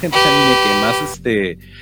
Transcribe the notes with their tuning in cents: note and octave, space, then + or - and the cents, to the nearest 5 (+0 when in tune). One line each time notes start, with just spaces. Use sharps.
G4 -20 B4 +5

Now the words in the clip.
gente se anime, que más este,